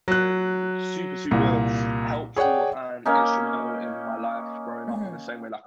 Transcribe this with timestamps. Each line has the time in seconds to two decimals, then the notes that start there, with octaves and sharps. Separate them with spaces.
0.08 F#3 F#6
1.31 C2 A#2
2.36 G#4 C#5 D5 F#5 G5
3.06 A#3 C#4 D#4